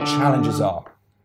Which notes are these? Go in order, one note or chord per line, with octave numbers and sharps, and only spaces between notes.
D3